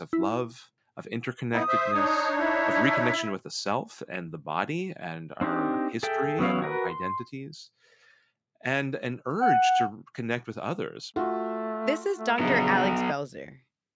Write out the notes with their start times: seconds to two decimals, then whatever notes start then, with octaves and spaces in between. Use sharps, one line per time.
0.13 E4
1.54 B3 D#4 E4 D#6
1.68 C5 E5
1.94 D4 D#4 C#5
2.39 E4
5.41 C4 D4 D#4 G4
6.03 G#4 A4 E5 G5
6.39 F#3 B3 C#4 E4 F5
6.62 F#4 A#4 B4
6.90 C6
9.41 F#5
11.16 A3 F4 F#4
12.17 A3
12.39 A#1 C#3 F#3 B3